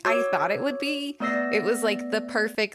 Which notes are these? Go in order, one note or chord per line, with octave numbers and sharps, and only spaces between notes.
F#4 C#5 D6 E6
A3 B3 D5 E6 A#6 C7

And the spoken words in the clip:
I thought it would be. It was like the perfect,